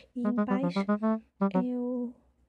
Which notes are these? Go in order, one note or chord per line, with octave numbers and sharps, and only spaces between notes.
G#3
G#3
G3
F3
G3
G#3
A3
G3
F#3